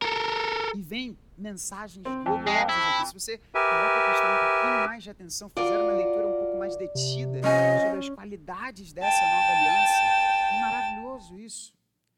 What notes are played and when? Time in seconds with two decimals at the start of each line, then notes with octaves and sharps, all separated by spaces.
0.02 A4 A#4
2.05 C4
2.26 F2
2.47 G#3
2.69 E4
3.55 G4 A#4 B4 E5 G#5
5.57 F4 F#4 A#4 D5
6.95 C3
7.44 F2 C#4 D#5 G#5
9.03 G5 A5